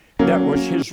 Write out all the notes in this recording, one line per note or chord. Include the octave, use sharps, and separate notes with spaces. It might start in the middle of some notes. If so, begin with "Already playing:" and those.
F#3 A#3 C#4
C#4